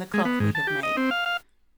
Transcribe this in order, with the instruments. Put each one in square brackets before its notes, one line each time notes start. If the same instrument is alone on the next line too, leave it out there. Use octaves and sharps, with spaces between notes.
[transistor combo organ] G#3
B3
G#2
A5
G4
D#5
C4
F5
F5